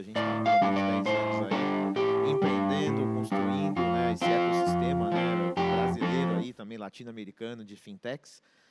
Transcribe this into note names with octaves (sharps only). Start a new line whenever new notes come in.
A2 D5
F5
G3 D4
D5
A2 C5
G3 D4 A4
A2 G4
G3 D4
A2
G3 D4
F2 F4
F3 C4 F4
F2
F3 C4
F2 G4
F3 C4 A4